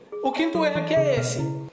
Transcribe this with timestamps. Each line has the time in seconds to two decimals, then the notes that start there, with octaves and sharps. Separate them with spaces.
0.12 G#4
0.33 C#5 E5 A5 C#6
0.55 F#3 A4
0.75 E3 E5 A5 C#6
0.96 C#3 G#4
1.17 B2 B4 E5
1.39 C#3 E4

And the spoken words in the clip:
o quinto erro aqui é esse: